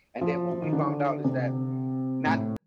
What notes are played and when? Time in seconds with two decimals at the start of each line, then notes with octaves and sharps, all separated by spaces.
0.21 F3
0.52 F3
0.62 D#3
0.73 D3
1.24 C3
2.25 A2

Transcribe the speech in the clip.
And then what we found out is that not